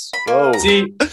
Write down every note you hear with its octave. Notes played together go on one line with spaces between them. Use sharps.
B5
A#3
A#5
C4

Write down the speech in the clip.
Whoa. See,